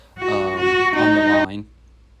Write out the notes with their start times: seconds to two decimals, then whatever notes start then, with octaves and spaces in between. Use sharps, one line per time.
0.18 F#4
0.57 F#4
0.95 D#4